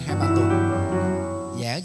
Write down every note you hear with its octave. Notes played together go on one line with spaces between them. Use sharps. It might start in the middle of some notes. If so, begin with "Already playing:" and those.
Already playing: E2
G2 F#4
E4
G2
F#4
F#3 G4
F#2
F#3 F#4